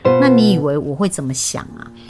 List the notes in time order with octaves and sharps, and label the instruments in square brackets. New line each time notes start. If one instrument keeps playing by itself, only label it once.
[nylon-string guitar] B2 B3 F4 C5